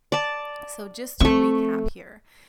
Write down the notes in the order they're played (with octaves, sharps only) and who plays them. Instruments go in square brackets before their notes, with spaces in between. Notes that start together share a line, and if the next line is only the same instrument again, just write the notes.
[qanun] D5 A5
[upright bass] F3 C4 [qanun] A3 C#6